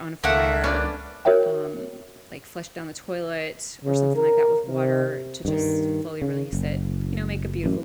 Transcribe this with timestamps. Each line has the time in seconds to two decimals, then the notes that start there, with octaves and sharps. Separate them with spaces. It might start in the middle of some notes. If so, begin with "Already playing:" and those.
0.24 C#2 A3 A#3 E5 F#5
0.64 B3 C#4 D4 D5
1.25 F#4 A#4 C#5 E5 G5
3.84 C#3
4.16 A#4
4.67 C3
5.45 G2 D#3
6.22 C#3
6.53 F#1
7.64 A1 F#2